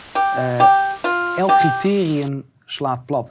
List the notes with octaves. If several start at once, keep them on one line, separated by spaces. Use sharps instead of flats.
G4
G4
F4
G4